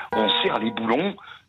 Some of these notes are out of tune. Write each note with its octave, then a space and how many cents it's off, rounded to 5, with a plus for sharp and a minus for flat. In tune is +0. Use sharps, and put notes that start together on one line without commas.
A#3 +0 B4 -40 G5 +30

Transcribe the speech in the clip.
On serre les boulons